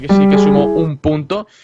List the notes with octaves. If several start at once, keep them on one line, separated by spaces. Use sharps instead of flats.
G3
G#4
E4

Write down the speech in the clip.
que sí que sumó un punto